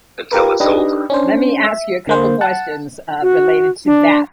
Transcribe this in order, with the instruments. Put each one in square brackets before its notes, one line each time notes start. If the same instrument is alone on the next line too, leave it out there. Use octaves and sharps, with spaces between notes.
[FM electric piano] F4 G4 A#4 B4
D4 D#4 G4 B4 D#5
C#4 D4 C5
E5
D3 A#3 C5
F#5 A5
[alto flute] F#4
D4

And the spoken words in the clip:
until it's over. Let me ask you a couple questions uh, related to that.